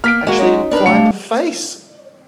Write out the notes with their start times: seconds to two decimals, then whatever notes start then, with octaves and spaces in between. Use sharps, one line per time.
0.04 A#3 F6 B6 D7
0.27 G#3 A#3 F#4
0.39 C#4 D#4
0.71 D4 A#4 B4
0.86 C3 A3 D4 F5